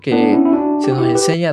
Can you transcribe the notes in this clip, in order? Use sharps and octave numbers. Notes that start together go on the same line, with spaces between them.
B3 D4
C#4 E4
E4
D4 F#4
G4
F#4
E4 G4
G4 B4